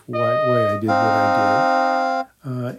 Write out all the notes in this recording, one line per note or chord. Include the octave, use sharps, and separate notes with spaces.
D#5
C4 D#4 F5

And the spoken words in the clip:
why, why I did what I did. Uh,